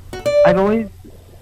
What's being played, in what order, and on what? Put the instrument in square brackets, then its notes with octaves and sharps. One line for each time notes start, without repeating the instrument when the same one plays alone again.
[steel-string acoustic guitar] F#4
A4
D5